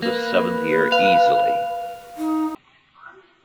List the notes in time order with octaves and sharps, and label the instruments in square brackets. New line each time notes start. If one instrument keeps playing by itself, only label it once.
[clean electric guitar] A#3 [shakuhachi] B4
[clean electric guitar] F5
[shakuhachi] D#4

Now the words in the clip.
the seventh year easily.